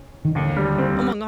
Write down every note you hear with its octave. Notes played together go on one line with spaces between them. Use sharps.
D#3
D#2 D3
G3
C4